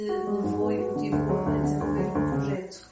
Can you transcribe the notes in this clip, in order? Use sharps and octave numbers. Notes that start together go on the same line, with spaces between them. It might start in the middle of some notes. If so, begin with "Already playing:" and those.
F#4
G#3
G#2
B3
F#4
D3
D2
F#3
D2
D3
D2
F#3
D2
C#3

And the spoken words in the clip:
levou e motivou a desenvolver um projeto.